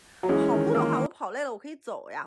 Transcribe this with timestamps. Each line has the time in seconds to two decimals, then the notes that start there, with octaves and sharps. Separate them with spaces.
0.23 F#3
0.29 E3 G#3 C#4
0.52 D#3
0.74 A#3